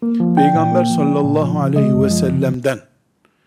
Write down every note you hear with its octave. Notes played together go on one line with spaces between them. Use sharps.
A#3
F3
D4 G5
A#2
A#3
F3
D4
A#2
F3
C#3
G#3 D#5
F#2
F3
C#3